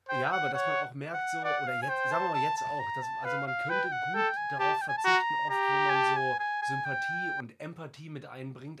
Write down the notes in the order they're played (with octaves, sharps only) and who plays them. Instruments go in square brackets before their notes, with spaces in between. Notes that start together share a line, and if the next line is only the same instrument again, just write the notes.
[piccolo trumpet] C5 [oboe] G5
[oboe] F#5
[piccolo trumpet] C#5 [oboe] F#5
[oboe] F#5
[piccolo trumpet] D5 [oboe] F#5
[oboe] F5
G#5
[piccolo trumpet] C5 [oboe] G5
[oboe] A5
A5
A5
A#5
A5
[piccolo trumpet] B4 [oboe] F5
[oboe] F5
[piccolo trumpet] B4 [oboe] G5
[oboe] F#5
[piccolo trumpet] A4 [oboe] G5
[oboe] G#5
[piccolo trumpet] G4 [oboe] A5
[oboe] G5
G#5
A5
[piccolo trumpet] F#4 [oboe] A#5
[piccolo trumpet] G4 [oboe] A#5
[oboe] G#5
A5
G#5
G#5
G#5
G5